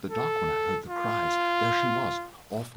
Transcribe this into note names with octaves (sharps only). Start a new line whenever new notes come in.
A4
F4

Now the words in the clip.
the dock when I heard the cries. There she was, off